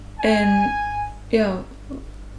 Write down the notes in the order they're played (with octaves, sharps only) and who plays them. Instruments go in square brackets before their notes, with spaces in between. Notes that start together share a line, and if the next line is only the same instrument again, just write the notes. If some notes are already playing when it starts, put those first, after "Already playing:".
[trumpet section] G#5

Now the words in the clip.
en ja,